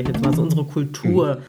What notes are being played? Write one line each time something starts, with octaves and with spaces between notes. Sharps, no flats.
F3
A#3
D4
E3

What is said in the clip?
ich jetzt mal, so unsere Kultur mhm.